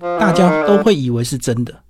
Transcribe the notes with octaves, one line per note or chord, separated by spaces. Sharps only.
F3
E3
F3
D#3
D3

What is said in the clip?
大家都会以为是真的，